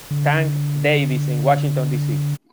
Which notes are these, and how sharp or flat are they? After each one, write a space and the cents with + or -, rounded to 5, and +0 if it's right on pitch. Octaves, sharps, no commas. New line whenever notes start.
D3 -20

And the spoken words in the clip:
Tank Davis en Washington, D.C.